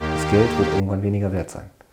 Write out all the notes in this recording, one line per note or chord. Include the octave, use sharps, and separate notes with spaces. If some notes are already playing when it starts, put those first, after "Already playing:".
Already playing: D#2 D#3 A#3 G4
G4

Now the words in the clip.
Das Geld wird irgendwann weniger wert sein.